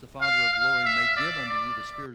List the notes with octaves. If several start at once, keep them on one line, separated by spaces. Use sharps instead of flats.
F5
F5
E5
D5
D5